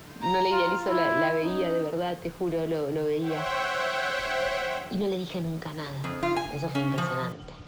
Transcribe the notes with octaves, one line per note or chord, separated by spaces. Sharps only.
A#5
F4
E4 F4
C#4 D#4
C5 C#5 E5 F#5 G5
F2
F4
G#5
C#4
F3